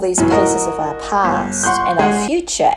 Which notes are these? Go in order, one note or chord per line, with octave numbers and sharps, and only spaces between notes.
F#2 A2 E3 F#3
F#4 A#4 D#5
G1
F#5 C6 C#6 F#6 G6
G#3 G#4 F#5